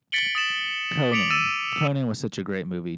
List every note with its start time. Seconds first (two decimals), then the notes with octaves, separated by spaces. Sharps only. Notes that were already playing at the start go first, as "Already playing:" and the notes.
0.12 A6 B6 C#7 D7 F#7 G7
0.35 D#6 A6 E7 F#7
1.12 D6 B6 C#7 D7 F7 F#7
1.30 E6 A6 D#7 E7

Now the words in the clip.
Conan. Conan was such a great movie.